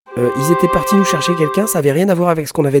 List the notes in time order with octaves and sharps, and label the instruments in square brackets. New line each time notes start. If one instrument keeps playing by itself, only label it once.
[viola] G4 C5